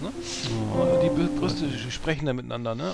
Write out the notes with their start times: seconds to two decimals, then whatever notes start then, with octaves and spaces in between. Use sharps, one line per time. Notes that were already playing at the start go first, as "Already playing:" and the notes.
Already playing: C4
0.15 F4
0.44 C3
0.74 F3 C4
1.03 D4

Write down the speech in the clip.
ne? Oh, und die Bü- Gott. Brüste sprechen dann miteinander, ne?